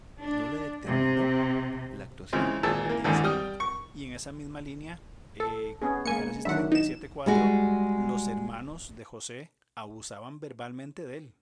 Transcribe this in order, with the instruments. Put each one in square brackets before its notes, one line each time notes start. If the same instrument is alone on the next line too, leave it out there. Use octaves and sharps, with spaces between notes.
[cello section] D4
C3
[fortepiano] C#3 E3 F3 G#3 C4
G#1 A#2 G#4 A5 E6
E3 A#3
D#2 G#2 D3 E3
G3 G5 D#6 F6
C#6
[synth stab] A4
[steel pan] B3 C#4 G#4
[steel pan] G#3 A#3 [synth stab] G#5 C#7
[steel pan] D#3 F#3 D4 [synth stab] E5 F#5
[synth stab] D#4 E7
[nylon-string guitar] G3 G#3 F#4